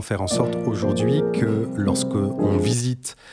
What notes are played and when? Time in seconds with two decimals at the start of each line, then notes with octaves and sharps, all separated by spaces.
0.22 D#5
0.31 A#2 F3 A#3 D5
0.82 A#2 F3 A#3 C5
1.00 G#4
1.17 A#4
1.34 C3 G3 C4
1.86 C3 G3 C4
2.38 D3 F3 G#3 C4 G#4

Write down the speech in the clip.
faire en sorte aujourd'hui que lorsque on visite